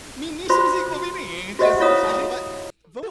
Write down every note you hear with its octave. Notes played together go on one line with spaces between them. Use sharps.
F4 F#4 C5 B5 C6
F#4 G4 C5 D#5 E5 F#5
E4 F4 C#5 F5 A#5 D#6